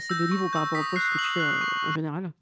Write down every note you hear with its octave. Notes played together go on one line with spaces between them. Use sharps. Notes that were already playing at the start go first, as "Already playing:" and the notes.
Already playing: A#6
E6 G6
C#6
E6 G6
D#6 B6
F#6 C7
D#6 F#7
F#6
C#6